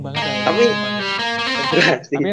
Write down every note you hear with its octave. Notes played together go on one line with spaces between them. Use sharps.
A#3
G#3
G3
A#3
A#3
C4
A#3
C4
A#3
C4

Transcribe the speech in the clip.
banget arek. Tapi-. Yang tapi